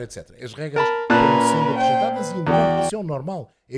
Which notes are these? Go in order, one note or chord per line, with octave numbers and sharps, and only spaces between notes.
A#4 A5 B5
A#2 C#4 A#4 B4 A5 F#6
C5 G5
B4
E2 F#4 D5 G5